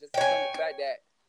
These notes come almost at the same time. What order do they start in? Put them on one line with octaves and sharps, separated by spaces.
G5 C#5 G#5